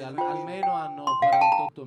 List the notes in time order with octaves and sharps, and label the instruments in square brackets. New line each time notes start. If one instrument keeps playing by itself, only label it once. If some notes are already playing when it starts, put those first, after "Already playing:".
[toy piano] F4 C5 G5
G5
C6
F5
G5
A5
A#5